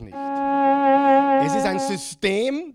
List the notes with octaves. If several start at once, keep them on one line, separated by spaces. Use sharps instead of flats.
C#4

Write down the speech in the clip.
nicht. Es ist ein System,